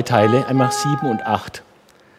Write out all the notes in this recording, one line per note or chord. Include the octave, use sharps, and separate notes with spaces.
G#4
G#4
G5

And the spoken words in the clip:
Teile, einmal sieben und acht.